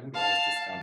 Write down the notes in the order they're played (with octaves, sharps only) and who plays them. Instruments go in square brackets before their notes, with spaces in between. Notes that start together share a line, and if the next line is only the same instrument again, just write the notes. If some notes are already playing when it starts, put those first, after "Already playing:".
[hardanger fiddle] F5 A5